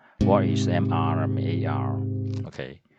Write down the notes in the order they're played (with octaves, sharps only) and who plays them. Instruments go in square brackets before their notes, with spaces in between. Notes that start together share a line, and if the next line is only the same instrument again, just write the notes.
[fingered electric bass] G#2 C3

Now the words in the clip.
What is M R M A R？AR？OK，